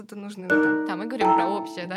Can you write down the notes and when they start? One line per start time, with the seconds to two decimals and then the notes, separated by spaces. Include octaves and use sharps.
0.50 D#4 A#4 D5 F#6
1.21 E4 A4 G5 A#5